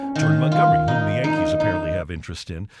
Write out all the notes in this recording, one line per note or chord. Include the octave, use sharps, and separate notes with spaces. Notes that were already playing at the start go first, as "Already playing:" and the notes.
Already playing: C#4
D#3
F4
D#4
D#4
D#4